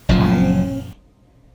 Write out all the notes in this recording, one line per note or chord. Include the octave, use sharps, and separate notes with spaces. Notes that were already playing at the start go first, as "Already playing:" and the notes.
F#1 F#2 A#2 F3